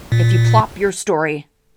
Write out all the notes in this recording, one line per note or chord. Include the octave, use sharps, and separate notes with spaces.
A#2